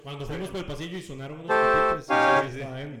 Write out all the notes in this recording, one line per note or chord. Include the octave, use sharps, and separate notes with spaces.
A3 G4 A4 C5 A5
C#4 D#4 G4 C#5 F5 G#5